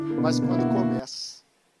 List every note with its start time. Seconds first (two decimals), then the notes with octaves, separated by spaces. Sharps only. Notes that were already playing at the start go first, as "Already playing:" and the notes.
Already playing: D3 D4 E4
0.10 A#3
0.18 B2 B3
0.42 B2 A#3
0.51 E4
0.59 F#4
0.68 A#3
0.76 F#4